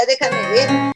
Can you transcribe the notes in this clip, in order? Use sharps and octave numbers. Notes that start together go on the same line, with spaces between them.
C5
G3 C#5
D#5
A#2 C5
C#4